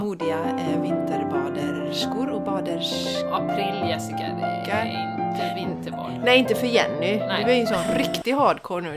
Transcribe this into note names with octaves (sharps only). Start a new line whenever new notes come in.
G2 B4
C4
D3 F3 D4
E4
G2 G4
F4
D3 F3
D4
F2 C4
D4
D3 F3 D4
E4
F2 C5
C5
D5
D3 F3 E5
F5
G5
G5
A2 F5
G5
F3
F5
A2 F5
G5
F3 G5
F5
E2
F5
B2
E5
C5
E2 D5
D5
B2 D5
E5
E2 F5
E5
D3 F3 E5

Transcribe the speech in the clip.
modiga eh, vinterbaderskor och baders... April Jessica, det är inte vinterbad. Nej, inte för Jenny. Nej. Du är ju sån riktig hardcore nu.